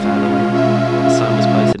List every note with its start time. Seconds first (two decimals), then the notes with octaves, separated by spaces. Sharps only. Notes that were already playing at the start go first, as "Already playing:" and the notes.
Already playing: B2 G#3 C#4 F4 F5
0.55 E5